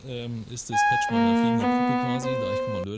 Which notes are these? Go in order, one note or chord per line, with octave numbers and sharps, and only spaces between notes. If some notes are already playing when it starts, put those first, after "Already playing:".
G#5
A#3
B3
C5